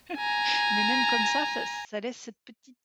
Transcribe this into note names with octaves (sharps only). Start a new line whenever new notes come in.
G#5 A#5